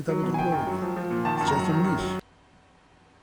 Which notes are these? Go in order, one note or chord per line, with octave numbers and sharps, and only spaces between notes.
F#3
B2
G#5
D#3 G5
F#2
F#3
F3
F3
A#2
D#3 A5
F#2 A5
A#5
F#3
D#3
F#2
F#3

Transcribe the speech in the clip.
того другого нет. Сейчас он нищ